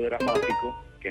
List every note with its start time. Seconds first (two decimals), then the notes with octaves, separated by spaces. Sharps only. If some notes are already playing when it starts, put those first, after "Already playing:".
0.20 C5
0.28 D5
0.35 G#4
0.43 B4
0.50 A#5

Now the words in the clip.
dramático que